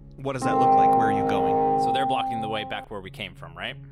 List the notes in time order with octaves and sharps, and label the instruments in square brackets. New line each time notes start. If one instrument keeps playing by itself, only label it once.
[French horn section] G#2 D#3 [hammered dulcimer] C4